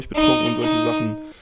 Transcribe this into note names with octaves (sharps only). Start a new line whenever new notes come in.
D#4
D#4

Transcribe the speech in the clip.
ich, betrunken und solche Sachen.